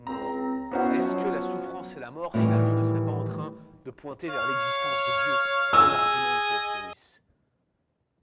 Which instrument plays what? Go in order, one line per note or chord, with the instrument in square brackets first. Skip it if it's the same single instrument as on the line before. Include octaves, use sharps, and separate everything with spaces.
[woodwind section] C#2 C4 [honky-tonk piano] A#5
[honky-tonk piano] B3 C#4 F#4 [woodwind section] D#4 E4 C5
[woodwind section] F3 F#3
[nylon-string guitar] A2 D#3 E3 G3
[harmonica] C#5 F5
[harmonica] G#4 D#5 G#5 [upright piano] E6